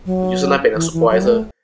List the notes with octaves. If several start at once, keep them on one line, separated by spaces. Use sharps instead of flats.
F#3
E3
E3
F#3
G3
A3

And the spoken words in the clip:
也就是那边的 supervisor。